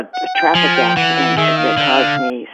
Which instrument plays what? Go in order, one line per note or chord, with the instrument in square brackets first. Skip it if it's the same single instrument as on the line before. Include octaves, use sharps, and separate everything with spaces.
[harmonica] F#5
F#5
G5
[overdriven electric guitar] F3 [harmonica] G#5
[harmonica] G5
G5
[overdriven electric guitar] E3 [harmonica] F#5
[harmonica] F#5
[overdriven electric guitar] D#3 [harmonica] G#4 E5
[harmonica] F5
[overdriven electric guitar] D3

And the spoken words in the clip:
a, traffic accident that caused me